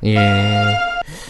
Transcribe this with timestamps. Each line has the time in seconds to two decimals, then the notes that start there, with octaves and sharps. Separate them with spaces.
0.16 F5